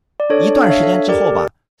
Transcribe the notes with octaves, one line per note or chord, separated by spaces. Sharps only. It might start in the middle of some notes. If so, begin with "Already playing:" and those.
D5
D4 A4 C#5
D4
F5
C#5 E5
A4
G4 A#4 D5